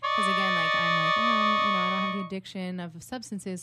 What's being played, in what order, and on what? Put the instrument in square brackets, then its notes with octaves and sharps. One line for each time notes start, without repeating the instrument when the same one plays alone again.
[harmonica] D5 D#5 C#6